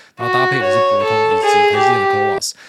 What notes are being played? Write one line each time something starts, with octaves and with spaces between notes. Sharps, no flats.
F#4
C#5
A4
G#4
G4